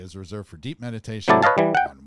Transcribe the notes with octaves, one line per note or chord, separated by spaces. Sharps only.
C3 F#3 A3 E4 D5 A5
B4 C#5 D#5 F5 A5
E3 G3
F#5 G5